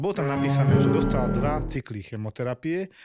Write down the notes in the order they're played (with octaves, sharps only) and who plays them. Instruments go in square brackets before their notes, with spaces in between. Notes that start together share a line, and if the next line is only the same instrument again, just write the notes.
[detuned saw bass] C#3
[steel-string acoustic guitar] C#5
A2 G3
[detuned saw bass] D#1